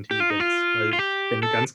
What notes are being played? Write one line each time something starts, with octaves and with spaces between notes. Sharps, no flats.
G4
F4
D#4
F4
F4
G4
A4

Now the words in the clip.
Intelligenz? Weil wenn ganz